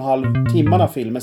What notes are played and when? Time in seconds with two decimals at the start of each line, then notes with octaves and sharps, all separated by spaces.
0.24 A#2
0.35 C3
0.46 A#2
0.66 G#2